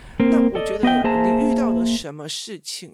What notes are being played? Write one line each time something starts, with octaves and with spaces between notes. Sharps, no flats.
A#3 C4
A4 D5 D#5
B3 D#5 E5 G5
A#3 G#4 C5 E5 A5 A#5